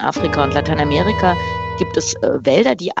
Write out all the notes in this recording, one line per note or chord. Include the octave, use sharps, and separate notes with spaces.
E2 G#2 D4 G#4 A#4
B4